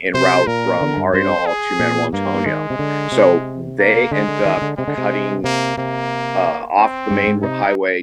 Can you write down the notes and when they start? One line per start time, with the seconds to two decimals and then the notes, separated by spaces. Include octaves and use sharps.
0.14 C3 C5
0.47 A#2 A#4
0.81 D3
0.97 G2
1.14 G2 C5
1.46 G#4
1.79 A#2
2.13 G2 A#3
2.46 D#3 G#3
2.70 C3
2.79 D3
3.12 C3
3.79 A#3
4.11 D3 G#3
4.28 D3
4.45 D#3
4.57 D#3
4.62 D3
4.78 C3 G#3
4.88 D3
4.98 C3
5.44 C3 A#3
5.77 C3 A#3
6.77 C4
7.11 G2
7.27 G#2
7.43 C3 D#4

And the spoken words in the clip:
en route from Arenal to Manuel Antonio. So they end up cutting uh, off the main highway